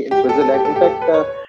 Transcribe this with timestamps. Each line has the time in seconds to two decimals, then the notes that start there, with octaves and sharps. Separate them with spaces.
0.11 G4
0.29 A4
0.41 A4
0.54 G4
0.65 A4
0.76 G4
0.84 A4
1.02 B4
1.14 C#5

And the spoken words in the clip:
in Switzerland in fact